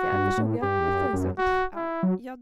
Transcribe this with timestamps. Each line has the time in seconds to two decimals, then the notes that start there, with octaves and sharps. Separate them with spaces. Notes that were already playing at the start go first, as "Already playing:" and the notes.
Already playing: F#4
0.12 G2
0.38 A2
0.62 G2 G4
0.79 E2
0.88 F#2
1.13 F#2
1.38 F#4
1.76 E4
2.03 F#3